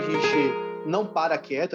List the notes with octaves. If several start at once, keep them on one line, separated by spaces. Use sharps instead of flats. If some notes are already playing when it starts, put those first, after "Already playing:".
Already playing: F3 G#3
A#4
G#4
A#4